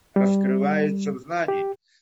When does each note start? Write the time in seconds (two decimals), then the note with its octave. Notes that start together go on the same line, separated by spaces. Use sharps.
0.16 G3
1.48 G4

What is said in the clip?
раскрывается в знании.